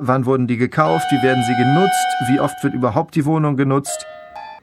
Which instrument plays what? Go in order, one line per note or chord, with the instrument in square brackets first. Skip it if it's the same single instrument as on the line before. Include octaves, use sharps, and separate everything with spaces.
[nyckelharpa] F#5 G5
[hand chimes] D#5 F5
G#5 A5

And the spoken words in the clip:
Wann wurden die gekauft? Wie werden sie genutzt? Wie oft wird überhaupt die Wohnung genutzt?